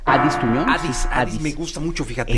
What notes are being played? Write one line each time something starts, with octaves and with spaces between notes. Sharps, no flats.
C2 F2 D3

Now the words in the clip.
Adis Tuñón. Adis, sí, Adis, me gusta mucho, fíjate.